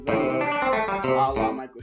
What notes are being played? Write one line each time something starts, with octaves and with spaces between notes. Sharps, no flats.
A2
C3
C3
D4
D4
C4
A3
G3
C3
A2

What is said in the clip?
venues, a la Michael